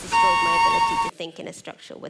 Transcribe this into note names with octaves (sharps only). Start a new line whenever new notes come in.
A#5 C#6